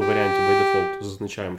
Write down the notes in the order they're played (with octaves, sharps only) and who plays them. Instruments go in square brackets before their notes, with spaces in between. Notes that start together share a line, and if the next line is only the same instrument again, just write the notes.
[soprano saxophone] G4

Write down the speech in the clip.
варіанті by default зазначаємо,